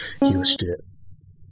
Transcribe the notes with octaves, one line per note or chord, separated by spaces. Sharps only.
C#4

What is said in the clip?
気がして、やっ